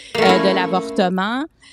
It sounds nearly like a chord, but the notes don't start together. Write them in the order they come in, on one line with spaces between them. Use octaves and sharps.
A#3 A3 A#4 C#4 E4